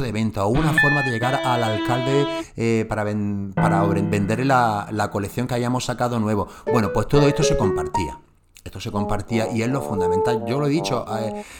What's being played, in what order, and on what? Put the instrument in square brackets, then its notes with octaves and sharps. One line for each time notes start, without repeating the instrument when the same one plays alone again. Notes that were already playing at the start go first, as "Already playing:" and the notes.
[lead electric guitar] E3 D#4
[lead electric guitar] G#5 [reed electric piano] A6
[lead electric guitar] E4 E5
[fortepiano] A1 [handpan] E3
[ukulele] A4 D5
B4
A4 C#5 D#5
G#4 C#5
F#4
A#5
[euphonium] G#3
F#2
D2
A4
A#2
G2
G#3